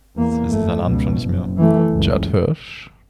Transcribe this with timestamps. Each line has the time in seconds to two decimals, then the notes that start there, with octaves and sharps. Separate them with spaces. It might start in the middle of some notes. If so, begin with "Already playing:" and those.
0.16 E2 A#3
0.49 G1 A3
0.85 C#2 B2
1.21 F#1
1.57 E3 A3
1.92 F#1 C#2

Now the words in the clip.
ich weiß nicht seinen Namen schon nicht mehr. Judd Hirsch?